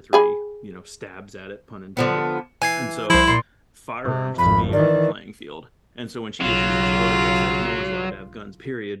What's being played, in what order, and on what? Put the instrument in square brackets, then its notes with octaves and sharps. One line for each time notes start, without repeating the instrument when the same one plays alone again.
[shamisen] G4 G#4 B5
[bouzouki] D3 F3 B3
[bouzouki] E3 [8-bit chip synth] G#5 G#6 C7
[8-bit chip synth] C2 F3 [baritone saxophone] E4 [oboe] C5
[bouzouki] A#2 [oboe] C6
[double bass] C3
[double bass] G#1 F2 [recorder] B5
[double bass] D#3 E3 [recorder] D5
[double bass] B1 C#3 [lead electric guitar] F#3 [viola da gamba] F4